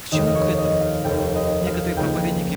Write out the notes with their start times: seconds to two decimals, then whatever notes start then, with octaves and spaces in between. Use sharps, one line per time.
0.12 F1 D#2 D#3 D#5
0.19 F5
0.27 D#5
0.35 C#5
0.58 D#5
0.81 F5
1.04 F1 D#2 D#3 G5
1.35 D#5
1.66 F5
1.96 C#2 C#3 F3 A#3 D#4 G5